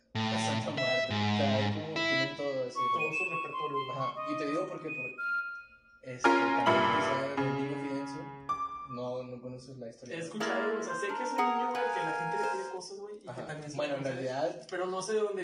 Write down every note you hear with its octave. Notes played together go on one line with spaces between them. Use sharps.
A2
E5
G#2
E4
C#6
D#7
E7
C#6
C6
C6
C#6
D#5
D#7
F6
C#4 F4 A#4 G#5 F6
G2 A#2 E5 B5 F#7
C#3
D6
G#3 A#3 E4 D5 F5
C5
D4 A#4
G#4 F#5 A#5
A#4 B4 F5 G#5
C5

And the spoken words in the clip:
a Santa Muerte, o sea, hay como tienen todo ese Todo su repertorio, güey. Ajá, y te digo porque por, este, también te decía del niño Fidencio. No, no conoces la historia. He escuchado, o sea, sé que es un niño, güey, al que la gente le pide cosas, güey, y que también se Bueno, en realidad, Pero no sé de dónde